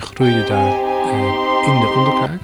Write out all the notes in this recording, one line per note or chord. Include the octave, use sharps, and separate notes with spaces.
C4 D#4 G4 G5
G#5
G#5
C6